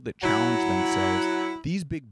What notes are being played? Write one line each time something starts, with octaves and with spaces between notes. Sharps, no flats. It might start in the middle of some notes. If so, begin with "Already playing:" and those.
F#3 E4 F#5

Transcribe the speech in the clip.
that challenge themselves these big